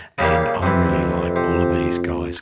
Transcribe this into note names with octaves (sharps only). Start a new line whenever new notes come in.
C#3 G3 A#3
F2 C3 E3
C3